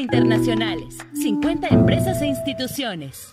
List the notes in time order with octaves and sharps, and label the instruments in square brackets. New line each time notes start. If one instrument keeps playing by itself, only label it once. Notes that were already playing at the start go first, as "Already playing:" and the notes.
[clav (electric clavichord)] B2 G#5 [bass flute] E4
[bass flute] D4
[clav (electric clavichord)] B1 F2 A2 [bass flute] E5